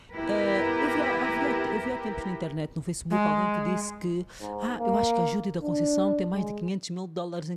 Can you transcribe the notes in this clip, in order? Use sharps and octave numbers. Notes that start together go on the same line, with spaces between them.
B3 E4 G4 A#4 B4
G#3
G#2
A#3
D4
G#3